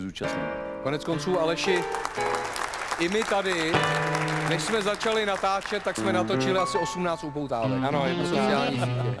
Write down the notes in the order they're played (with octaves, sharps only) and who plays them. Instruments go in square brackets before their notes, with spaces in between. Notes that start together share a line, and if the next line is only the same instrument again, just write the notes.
[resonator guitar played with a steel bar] E3 G#3 A#3 C#4 C5 D5
D3 F3
G4 A4 A#4
A#2 G#4 B4
[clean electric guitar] D3 D#3 B4 D5
[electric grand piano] A2
C3
C#6
A5
[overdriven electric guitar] C3
E2
F3
G#3
B3
B2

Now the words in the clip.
zúčastním. Konec konců, Aleši, i my tady, než jsme začali natáčet, tak jsme natočili asi 18 upoutávek Ano, je na to tak. sociální sítě.